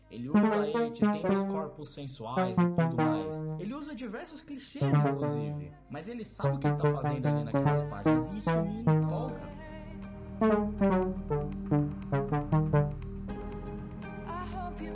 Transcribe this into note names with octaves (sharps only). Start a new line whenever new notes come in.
G#3
A3
G#3
A#3
G#3
F#3
G3
F#3
F3
E3
D#3
C#3
D3
C#3
D3
C#3
D3
D3
D3
D3
C#3
D3
D#3
E3
D#3
A3
G#3
G3
F#3
D3
D3
C#3
D3
D#3
D3